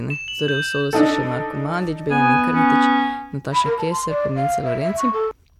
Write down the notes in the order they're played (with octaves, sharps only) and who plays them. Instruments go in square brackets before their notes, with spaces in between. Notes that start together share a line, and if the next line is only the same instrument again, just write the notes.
[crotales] E7
F#7
G6
[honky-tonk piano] D4 D#4 A4
[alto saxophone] B3 [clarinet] G#5
[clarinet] C#4
[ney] B5
A#4
A5
C6
D5
F5
E5
E5
C#6
A4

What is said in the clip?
Ne? Torej v solo so še Marko Mandič, Benjamin Krnetič, Nataša Keser, pa Mince Lorenci.